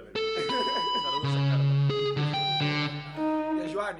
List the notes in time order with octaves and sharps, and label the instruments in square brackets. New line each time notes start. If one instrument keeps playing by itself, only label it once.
[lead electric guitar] A4
B5
C#3
G#4
D3
G5
D3
[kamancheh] D#4